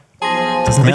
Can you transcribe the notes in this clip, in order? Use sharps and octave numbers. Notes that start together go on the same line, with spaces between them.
B1 F3 G#4 C5 A5 C6 A#6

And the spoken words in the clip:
Das ist ein Ja.